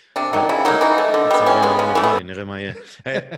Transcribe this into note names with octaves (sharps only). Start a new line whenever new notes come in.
C3 D4
D#3 F#3
C#3 E4
F#3 A#3 D#4
E3 D#4
A3
D3
G3 B3
E3 C#4
G#3 B3
C#3
E3 A3
B3